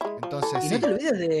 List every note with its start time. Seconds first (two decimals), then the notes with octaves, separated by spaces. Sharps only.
0.01 G#3 E4
0.23 F3
0.42 E3 A4
0.55 F#4
0.83 F3 D5